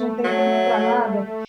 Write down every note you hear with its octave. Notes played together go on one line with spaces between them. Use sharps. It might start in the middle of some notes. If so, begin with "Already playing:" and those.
Already playing: A3
F#3
A3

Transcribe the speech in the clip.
não tem tempo para nada